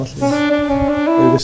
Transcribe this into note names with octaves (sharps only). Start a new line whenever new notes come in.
C#4
D4
D4
C#4
D4
E4